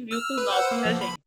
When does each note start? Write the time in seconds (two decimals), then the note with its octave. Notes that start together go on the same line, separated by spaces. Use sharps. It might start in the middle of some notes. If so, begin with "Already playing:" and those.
0.11 E6 F6
0.38 B4
0.50 C5 F#5 E6
0.71 A#3
0.85 F3
1.01 B5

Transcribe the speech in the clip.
viu com os nossos reagentes.